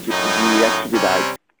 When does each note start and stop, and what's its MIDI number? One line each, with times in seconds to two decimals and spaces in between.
0.11 0.81 42
0.11 0.81 45
0.11 0.81 63
0.93 1.32 48
0.93 1.32 55
0.93 1.32 60
0.93 1.32 61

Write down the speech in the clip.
tipo de atividade.